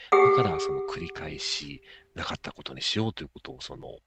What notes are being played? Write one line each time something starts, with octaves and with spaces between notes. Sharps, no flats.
G4 G#4 F#5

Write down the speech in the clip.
だからその繰り返しなかったことにしようということを、その、